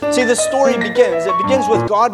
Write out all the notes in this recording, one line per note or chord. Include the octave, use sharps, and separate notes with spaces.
D4
A6
D#5
D#5
A#3
A#6
B4
E5
C#6
G2
G#5
A#2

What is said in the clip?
see, the story begins. It begins with God